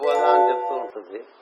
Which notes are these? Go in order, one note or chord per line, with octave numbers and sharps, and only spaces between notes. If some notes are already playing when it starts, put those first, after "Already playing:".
F#4 B4 D5 F5 A5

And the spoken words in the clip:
పోదాం అని చెప్తూ ఉంటుంది